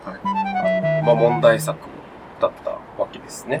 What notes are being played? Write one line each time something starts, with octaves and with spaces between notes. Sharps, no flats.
G3 B5
A5
G5
F#5
F#3 E5
D#3 E5
G5
G5
F#5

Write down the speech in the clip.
あの、まあ、問題作だったわけですね。